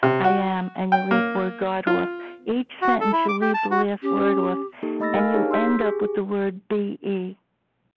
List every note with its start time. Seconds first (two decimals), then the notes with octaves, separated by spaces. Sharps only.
0.03 C3
0.24 F#4
0.92 G5
1.11 A#3
1.87 F4
2.82 F#4
3.01 A4
3.13 E4
3.28 D6
3.41 G4
3.54 A5
3.71 F#4
4.02 C#4 G4
4.83 A#3 D#4 G4 A4
5.00 A3 D#5 B5 E6 A6 A#6
5.15 A#4 F5 G#5 F6
5.34 D4 D#4 G4 G#4 C#5
5.51 C6 E6 G6 B6
5.80 G4 G#4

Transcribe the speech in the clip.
I am," and you leave word God off. Each sentence you leave the last word off, and you end up with the word "be."